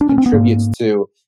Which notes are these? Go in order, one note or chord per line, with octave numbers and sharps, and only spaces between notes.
D4
C#4
C4
B3
G#2 A#3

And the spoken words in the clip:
contributes to